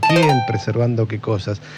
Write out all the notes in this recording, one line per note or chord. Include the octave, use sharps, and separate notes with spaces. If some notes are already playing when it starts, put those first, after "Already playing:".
A5
D#5
C5
A#5
G5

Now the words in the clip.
quién, preservando qué cosas.